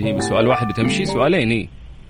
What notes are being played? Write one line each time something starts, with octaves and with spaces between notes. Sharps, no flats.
C2 C#5
A2 G4 F#5 G#5 A6
A4 C#5 D#5
F#5 D6 A6
D3 G3 A3 F5 C7 C#7
G4 D5 A#5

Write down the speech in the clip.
هي سؤال واحد وتمشي سؤالين إي.